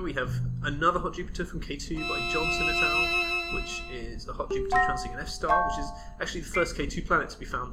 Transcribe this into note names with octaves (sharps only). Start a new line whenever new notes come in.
B2 F3
F4 E6
G4
F#5 C6 E6 A#6
D#5 F5 A5 C#6 G6
C7 D7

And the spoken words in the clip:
We have another hot Jupiter from K2 by Johnson et al., which is a hot Jupiter transiting an F star, which is actually the first K2 planet to be found